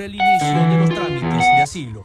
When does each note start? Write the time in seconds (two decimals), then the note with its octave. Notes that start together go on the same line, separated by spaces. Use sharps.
0.20 F#5
0.41 D3
0.55 E3
0.91 F4
1.22 E2
1.40 F#5